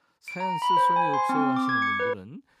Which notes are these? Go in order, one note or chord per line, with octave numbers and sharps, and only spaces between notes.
D7
A#5
B5
C5
G#5
C6
C4
D6
G#6
C#7
B4